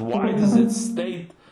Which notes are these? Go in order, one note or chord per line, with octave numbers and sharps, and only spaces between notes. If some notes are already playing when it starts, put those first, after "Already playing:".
G3
A3
G#3
G3
A#3